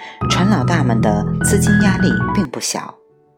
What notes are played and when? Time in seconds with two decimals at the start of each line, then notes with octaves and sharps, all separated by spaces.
0.21 C#2 B2 F#3 D#6
0.30 E6
0.39 D#6
0.61 C#2 B2 F#3
1.00 E1 E2 B2 G#3
1.40 E1 E2 B2 G#3 F#6
1.67 G#6
1.80 B1 A#2 F#3 A#3 F#6
2.00 F#6
2.11 F#6
2.20 B1 A#2 F#3 A#3 C#6
2.28 B5